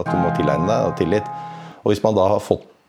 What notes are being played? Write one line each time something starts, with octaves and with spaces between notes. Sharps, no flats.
C3 E3 G#3 F5 G5 C#7